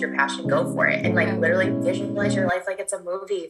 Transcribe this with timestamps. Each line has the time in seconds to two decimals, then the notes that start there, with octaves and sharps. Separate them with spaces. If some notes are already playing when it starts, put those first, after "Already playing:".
Already playing: G3 C4 E4
0.44 C3 E3 G#3 C#4
1.03 A2 F#3 A3 C#4 F4
1.62 B2 G#3 C#4 E4
2.21 B2 G#3 C#4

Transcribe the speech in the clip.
your passion, go for it. And like yeah. literally visualize your life like it's a movie.